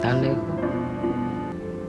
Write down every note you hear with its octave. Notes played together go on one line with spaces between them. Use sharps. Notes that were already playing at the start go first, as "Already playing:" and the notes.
Already playing: A2 E3 E5
A2 E3
C5
B2 D5
B2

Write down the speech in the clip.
tan lejos.